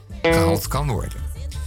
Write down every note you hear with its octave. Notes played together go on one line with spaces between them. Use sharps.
E3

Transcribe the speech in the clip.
Gehaald kan worden.